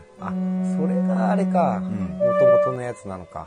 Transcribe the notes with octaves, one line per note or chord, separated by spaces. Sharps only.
F#3
D5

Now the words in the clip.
あ、それがあれか。うんもともとのやつなのか。